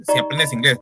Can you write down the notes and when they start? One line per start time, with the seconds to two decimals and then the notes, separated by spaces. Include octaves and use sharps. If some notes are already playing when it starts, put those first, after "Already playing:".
0.08 D#4 G4 D5 D#5 A#5 C#6
0.38 D#5 B5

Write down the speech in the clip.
si aprendes inglés.